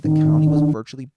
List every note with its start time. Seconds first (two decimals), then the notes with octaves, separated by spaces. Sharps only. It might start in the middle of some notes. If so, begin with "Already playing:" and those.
0.04 D#3
0.25 D#3
0.47 D4